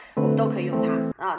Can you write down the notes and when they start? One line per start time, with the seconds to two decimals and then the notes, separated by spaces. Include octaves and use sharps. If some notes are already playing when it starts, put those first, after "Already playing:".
0.17 D3 A3 C4 B4
0.73 E3 A3 C4